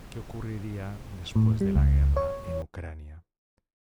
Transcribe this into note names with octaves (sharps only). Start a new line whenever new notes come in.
A2
G3
C#2
C#5